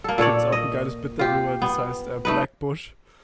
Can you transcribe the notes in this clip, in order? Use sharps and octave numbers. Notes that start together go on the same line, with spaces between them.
A#3 A4
A#2 A4 C#5 D5
D#5
F4 G4
B3
A3 D#4 B4